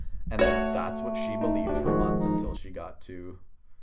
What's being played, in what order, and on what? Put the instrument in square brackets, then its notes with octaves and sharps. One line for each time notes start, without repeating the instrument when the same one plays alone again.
[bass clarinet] A3 [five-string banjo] F#4 C#5
[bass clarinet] A3
[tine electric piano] D#4
[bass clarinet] D2 [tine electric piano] D4 G4
[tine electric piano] D#3 F3 G#3 [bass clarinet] F#4
[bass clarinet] D#4